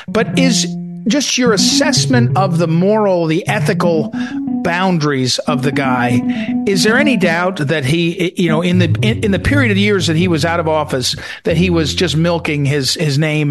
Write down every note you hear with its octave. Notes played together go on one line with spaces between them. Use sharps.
F#3
F3
D3
F3
F#3
B3
C#4
B3
C#3
B2
C#3
C#3
D3
F3
G#3
A3
B3
C#4
B3
B3
B3
C#4
B3
B3
B3
B3
A3
B3
B3
G#3
A3
G#3
A3
A2
G#2
B2
F#2
F2
F#2
A2
G#2
G#2
F#2
F2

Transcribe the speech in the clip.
But is just your assessment of the moral, the ethical boundaries of the guy. Is there any doubt that he, you know, in the in, in, the period of years that he was out of office, that he was just milking his his name